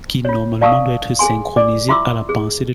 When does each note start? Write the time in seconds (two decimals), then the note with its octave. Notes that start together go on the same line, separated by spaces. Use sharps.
0.25 F4 C#5
0.61 D5 F5 A5 C#6 D#6 E6
1.19 G#4 A4 G#5 C6
1.57 D5 D6
1.89 E4 F4 E5 C6 D6 E6
2.29 G#4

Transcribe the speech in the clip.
qui normalement doit être synchronisée à la pensée de